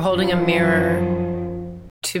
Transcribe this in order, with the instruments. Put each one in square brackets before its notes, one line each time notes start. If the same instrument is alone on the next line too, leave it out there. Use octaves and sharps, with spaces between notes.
[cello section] F#2 D#3 [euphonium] F3